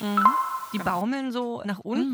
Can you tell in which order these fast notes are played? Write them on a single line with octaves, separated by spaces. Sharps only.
E6 F#6 C6